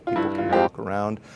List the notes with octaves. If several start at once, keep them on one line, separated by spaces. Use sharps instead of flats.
F4
G2 E4
F4
F3 G#3 C4 G4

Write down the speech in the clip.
People can walk around